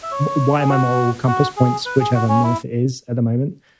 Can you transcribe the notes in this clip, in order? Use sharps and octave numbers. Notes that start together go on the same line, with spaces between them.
E5
C#5
G#4
F#4
F#4
G#4
B4
G#4
F#4
C#4
E4